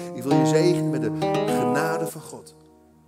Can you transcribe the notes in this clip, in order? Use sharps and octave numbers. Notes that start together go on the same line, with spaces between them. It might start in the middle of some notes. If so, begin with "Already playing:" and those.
Already playing: F3
D#3
G3
G#3
B3